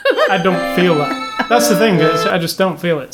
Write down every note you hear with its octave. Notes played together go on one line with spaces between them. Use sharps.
B4 G5 G6
C4 F4 D5 C7
A5 E6 C#7
A#3 D4 C#5 G#6
E3 A4 C6 E6 G#6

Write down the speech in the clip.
I don't feel that. That's the thing. It's, I just don't feel it.